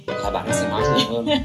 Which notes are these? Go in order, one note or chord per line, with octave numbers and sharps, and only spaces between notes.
B4 D5 D#5
F#2 D4 D#4
D3 C4 A4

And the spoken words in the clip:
là bạn ấy sẽ nói nhiều hơn